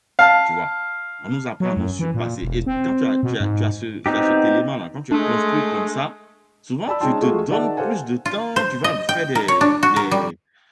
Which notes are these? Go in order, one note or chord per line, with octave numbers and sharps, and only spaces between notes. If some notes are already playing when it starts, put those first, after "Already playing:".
F5 A5
F#3
F#2
E3
A#2
E1
C4
B2
G#2
B3 C4 D#4 G4
G#3 A3 D4
D5 A5 B5 E6
G#3 C#4 D#4 G5 A5 C6
G#3 A3 F4 F#4 G#4 A4
D#3 G#4 D5 E5 F#5 A5
G4 A4 C5 F5 F#5 G#5
F4
C5
D#5
G5
A#4
C#5
D4
F#4
A#4
G3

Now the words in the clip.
Tu vois? On nous apprend à nous surpasser. Et quand tu as, tu as, tu as ce, tu as cet élément-là, quand tu es construit comme ça, souvent, tu te donnes plus de temps, tu vas faire des, des,